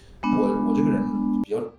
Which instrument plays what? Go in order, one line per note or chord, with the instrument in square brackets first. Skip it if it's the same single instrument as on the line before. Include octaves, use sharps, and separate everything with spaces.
[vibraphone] G#3 B3 D4